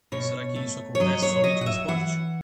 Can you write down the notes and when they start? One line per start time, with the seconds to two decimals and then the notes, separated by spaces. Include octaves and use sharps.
0.12 B2 C#5
0.56 A3
0.95 C#5
1.00 F#3 D#5
1.22 C#5
1.44 F#3 D#5
1.61 F#5
1.66 E5
1.88 E3 F#5